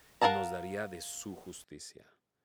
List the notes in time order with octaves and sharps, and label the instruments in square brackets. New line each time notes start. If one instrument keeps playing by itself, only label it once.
[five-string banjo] A#4 F5 F#5 A5 A#5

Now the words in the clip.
y nos daría de su justicia.